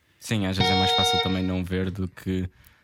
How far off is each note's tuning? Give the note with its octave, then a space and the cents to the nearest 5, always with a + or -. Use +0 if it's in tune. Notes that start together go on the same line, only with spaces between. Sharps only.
A#4 +0 F#5 +0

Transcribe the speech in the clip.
Sim, às vezes é mais fácil também não ver do que,